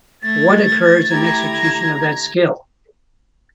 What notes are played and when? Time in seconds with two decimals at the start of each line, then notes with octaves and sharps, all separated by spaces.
0.23 A3 G#6 A6
1.11 A3 E4 G4 A#5
1.48 D3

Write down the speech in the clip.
what occurs in execution of that skill.